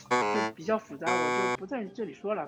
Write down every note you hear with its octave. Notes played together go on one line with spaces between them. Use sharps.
B2
G#2
A2
B2